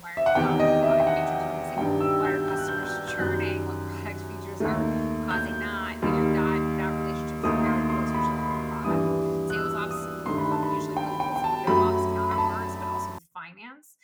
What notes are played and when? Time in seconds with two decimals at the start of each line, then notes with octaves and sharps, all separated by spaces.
0.17 E5
0.26 F#5
0.35 E2 C3 D#3 G5
0.60 D#5
0.83 E5
1.00 G5
1.07 F#5
1.77 G2 D#3 G3 G5
2.01 E6
2.25 G6
2.48 G6
2.58 F#6
2.68 G6
2.83 G6
3.08 G6
3.18 F#2 D#3 G3 F#6
4.60 D#2 D#3 A3
5.31 G6
6.02 D#2 D#3 G3
7.43 D#2 D#3 A3 D#6
7.66 C6
7.90 C6
8.15 B5
8.39 B5
8.50 C6
8.85 G2 E3 G3 D#6
9.50 F#6
9.56 E6
9.91 D#6
10.26 G2 D#3 A3 C6
10.38 B5
10.52 A5
10.63 B5
10.97 G5
11.20 G5
11.36 G5
11.44 A5
11.67 F#2 F#3 A3 B5
12.31 B5
12.38 A5